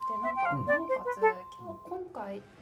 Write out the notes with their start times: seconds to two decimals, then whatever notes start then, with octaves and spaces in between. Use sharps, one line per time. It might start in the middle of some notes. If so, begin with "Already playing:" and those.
Already playing: C6
0.23 E5
0.35 G5
0.45 F5
0.67 D5
0.88 C5
1.04 B4
1.21 A4